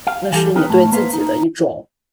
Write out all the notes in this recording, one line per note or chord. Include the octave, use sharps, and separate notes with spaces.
F5
E3 G3 G4 A4
B3 C4 D#4 A#4 B4
A2 A3
A#3 B3 B4 C5 F5
D#4